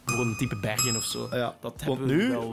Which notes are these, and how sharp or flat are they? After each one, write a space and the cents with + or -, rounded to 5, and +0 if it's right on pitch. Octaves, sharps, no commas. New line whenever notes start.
D#6 +0
D#6 +40